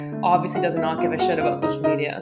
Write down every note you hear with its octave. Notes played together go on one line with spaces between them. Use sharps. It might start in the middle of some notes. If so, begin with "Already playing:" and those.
Already playing: D3
A3
D3
G#3 F#4 F#5
G1 E4 E5
G1 F4 F5
G#3 F#4 F#5
C#3 F4 F5
C#3 D#4 D#5
C#3 D#4 D#5